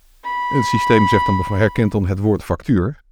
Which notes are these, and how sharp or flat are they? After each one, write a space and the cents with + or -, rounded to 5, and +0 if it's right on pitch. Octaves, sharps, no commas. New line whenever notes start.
B5 -10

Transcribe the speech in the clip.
En het systeem zegt dan, herkent dan het woord factuur.